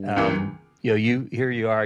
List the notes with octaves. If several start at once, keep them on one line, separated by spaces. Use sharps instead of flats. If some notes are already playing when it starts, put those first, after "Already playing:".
Already playing: G2
C#2 C#3 E3 A#3